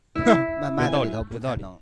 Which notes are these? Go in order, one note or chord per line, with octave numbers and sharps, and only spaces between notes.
E4
G#5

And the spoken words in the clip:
麦麦里头不有道理太能。